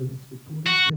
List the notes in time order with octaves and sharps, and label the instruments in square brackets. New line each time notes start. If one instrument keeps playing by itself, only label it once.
[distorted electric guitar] F#4